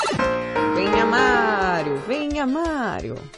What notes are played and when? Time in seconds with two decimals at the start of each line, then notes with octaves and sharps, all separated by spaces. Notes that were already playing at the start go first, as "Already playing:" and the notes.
0.19 A#1 C5
0.55 G#2 A#4
0.86 G#4
0.93 G3 A#4
1.18 G#4
1.34 G4